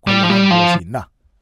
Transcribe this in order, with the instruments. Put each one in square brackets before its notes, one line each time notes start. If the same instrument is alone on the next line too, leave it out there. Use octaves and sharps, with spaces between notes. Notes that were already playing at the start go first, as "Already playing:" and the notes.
[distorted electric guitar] G3
F3
G3
F3